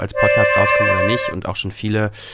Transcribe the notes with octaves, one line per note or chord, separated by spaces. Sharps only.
C5 D5